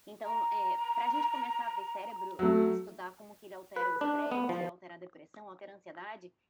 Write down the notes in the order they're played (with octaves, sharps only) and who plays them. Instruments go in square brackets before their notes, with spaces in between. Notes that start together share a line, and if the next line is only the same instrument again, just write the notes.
[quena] A#5
[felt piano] F#3 A3
[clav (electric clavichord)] B4
D4
B3
F3